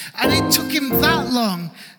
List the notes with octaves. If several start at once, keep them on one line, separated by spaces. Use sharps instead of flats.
G#1 G#2 E3 A3 C4 C5
C2 C3 F3 A#3 F4 F5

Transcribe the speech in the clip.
And it took him that long